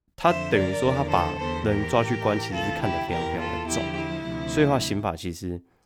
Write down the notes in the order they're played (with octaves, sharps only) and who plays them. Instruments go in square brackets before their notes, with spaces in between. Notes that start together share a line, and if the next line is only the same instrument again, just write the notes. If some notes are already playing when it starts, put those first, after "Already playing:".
[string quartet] F2 D3 F3 C5 E5
A#4 D5
E2 D3 F3
A4 C5
E2 E3 A4 C5
G4 A#4
A2 E3
D2 C3 E3 F4 A4
E4 G4
E2 E3 G4 A#4
F4 A4
E2 D3 F3 E4 G4
E4
D2 C3 F3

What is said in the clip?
他等于说他把人抓去关，其实是看得非常非常的重，所以话刑法其实